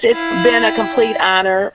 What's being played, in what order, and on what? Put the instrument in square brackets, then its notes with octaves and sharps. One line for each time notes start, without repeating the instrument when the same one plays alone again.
[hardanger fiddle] E4 [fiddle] F5
[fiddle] G5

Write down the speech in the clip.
It's been a complete honor.